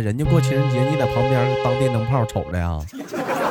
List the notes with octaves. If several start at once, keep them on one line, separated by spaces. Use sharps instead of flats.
C3 G#4 C5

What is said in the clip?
人家过情人节，你在旁边当电灯泡瞅着呀？